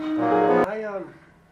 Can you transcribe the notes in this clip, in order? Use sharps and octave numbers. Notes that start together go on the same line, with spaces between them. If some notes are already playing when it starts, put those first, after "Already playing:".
Already playing: D#4
A#2 F#3 A#3
G#4
F3 B3